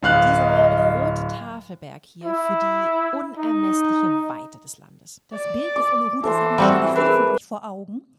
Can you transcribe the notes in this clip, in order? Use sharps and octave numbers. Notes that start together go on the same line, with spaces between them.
D1 D#5 F5 F#6
E4
D#4
D5
D6
E3 A4 C5
G3 C4 F#4
G#4 A#4 B4